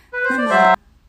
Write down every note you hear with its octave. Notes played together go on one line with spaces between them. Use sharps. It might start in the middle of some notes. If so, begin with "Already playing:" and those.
B4
C5
D5
F#3 C5 E5